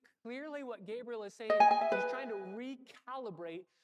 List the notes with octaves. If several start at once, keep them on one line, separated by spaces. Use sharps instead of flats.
D#5
G#5
G#5
E5
B4